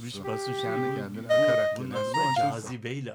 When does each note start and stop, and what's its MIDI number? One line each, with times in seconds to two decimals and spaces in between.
0.24 1.02 67
1.30 1.73 75
1.95 2.11 72
2.14 2.35 82
2.36 2.48 77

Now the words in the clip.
su. basınçlı Kendi bu- kendine bu- akarak bunun gelen su. cazibeyle